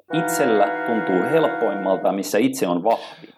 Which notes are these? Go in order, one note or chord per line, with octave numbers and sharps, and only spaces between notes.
E3 D#4 E4 F#4 F5